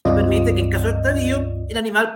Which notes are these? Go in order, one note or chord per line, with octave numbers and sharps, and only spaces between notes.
C#2 G2 C4 F4 D5 D#5